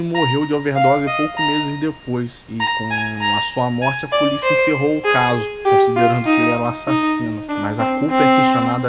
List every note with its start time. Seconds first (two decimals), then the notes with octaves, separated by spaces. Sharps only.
0.15 A#5
0.75 F5
1.07 D#5
1.38 A#5
2.60 A#5
2.91 G#5
3.21 A#5
3.82 G#5
4.12 D5
4.43 C5
5.04 G#4
5.65 G4
5.96 F4
6.26 D#4
6.87 D#4
7.49 D4
7.79 C4
8.10 C4